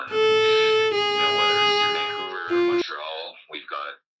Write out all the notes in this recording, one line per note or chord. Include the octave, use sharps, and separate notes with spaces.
A4
G#4
F4